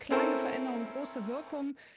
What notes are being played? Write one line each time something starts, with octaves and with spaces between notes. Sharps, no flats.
C4 C#4 E4 A4 A#4 C5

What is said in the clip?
Kleine Veränderung, große Wirkung.